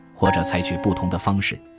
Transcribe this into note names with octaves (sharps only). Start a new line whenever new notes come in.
C#4 G5 A#5 G#6